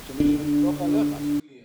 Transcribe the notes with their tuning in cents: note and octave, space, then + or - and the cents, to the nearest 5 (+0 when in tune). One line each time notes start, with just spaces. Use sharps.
D3 -15 D4 +0